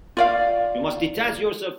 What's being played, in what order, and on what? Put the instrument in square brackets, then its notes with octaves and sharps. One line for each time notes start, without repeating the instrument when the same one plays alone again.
[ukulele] F4 D5 F5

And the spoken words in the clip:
You must detach yourself